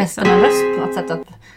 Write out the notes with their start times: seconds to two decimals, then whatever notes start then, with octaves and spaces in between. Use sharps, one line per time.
0.25 C4 G#4 B6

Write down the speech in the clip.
hästen en röst på något sätt. Att